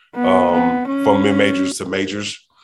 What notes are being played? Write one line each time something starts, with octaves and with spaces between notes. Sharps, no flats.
B3
B3
C#4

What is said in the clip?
um, from mid majors to majors.